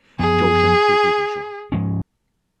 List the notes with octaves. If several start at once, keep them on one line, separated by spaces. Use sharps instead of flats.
F#2 F3 B3 G#4
G#2 F3 G#3 C#4